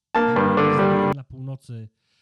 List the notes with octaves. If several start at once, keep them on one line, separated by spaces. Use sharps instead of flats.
A#3 A5
G2
D3
G3